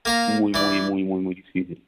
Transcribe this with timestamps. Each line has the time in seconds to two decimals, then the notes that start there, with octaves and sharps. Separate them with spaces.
0.05 A#3 F5 A#5
0.54 E3 D5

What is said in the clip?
muy, muy, muy, muy, muy difícil.